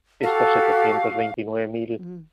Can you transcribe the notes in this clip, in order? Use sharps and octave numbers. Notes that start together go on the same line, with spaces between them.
F#4 G4 A4 F5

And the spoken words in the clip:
estos 729.000 mm.